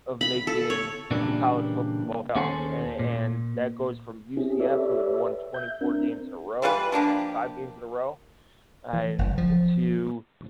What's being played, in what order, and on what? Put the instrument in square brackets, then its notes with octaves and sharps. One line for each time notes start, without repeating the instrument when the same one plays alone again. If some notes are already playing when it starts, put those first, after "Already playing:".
[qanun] B5
A4
C#5
[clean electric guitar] A#2 C#3 E3 G3 A#3 D4
D#2 C#4 G#4 A4 C5
A#2
[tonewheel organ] C4 C#4 E4 G4 G#4
G4 A4 B4 C#5 D5 E5
E5 G6
C4 D4 A#4
[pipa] E3 G3 F4 B4
F3 A#3 D4 G4
[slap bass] E3
F#1
F3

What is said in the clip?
of making the college football playoff, and, and that goes from UCF, who had won 24 games in a row, five games in a row, and to